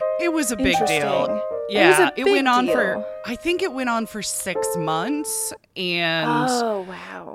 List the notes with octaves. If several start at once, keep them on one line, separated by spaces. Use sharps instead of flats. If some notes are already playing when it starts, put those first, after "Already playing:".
Already playing: C5 D#5
G5
D5 F#5
D5 F#5
C5 D#5
C5 D#5
A#4 D5
D5 F#5
C5 D#5
A4 C5